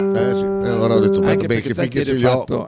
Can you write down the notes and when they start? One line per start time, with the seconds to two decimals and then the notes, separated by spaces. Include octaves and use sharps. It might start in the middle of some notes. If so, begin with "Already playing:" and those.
Already playing: G3
0.18 G3
0.94 G3